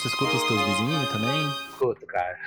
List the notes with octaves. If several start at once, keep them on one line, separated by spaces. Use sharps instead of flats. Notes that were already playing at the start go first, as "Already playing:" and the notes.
Already playing: C6 D#6
A#3 D#4 G#4
C#4 F4 G#4
C#4 F4 G#4 D#6 G6
C#4 G#4 D#6 G6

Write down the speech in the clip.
Você escuta os teus vizinhos também? Escuto, cara.